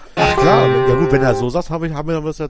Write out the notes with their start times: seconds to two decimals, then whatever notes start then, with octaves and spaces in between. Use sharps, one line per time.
0.17 F3 G#3 C4
0.38 C3 C4 G4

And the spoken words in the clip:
Ach klar, Ähm, ja gut, wenn er so sagt, habe ich, haben wir das ja